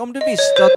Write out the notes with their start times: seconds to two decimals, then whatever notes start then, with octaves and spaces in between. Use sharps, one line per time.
0.21 D#5
0.39 C#5
0.56 C5